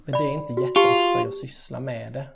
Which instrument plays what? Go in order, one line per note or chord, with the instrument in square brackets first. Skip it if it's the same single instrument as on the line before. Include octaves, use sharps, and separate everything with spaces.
[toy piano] D5 B5
F#4
[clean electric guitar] F4 [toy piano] G4 A5 C#6